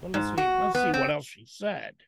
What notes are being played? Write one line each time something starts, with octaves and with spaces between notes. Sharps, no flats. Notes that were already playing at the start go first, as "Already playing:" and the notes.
G#2
F#4
B3
C4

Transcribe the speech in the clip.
But let's see, let's see what else she said.